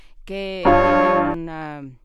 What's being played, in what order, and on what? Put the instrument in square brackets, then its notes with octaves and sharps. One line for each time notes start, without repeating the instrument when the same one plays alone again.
[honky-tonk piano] G2 F4 [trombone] C#5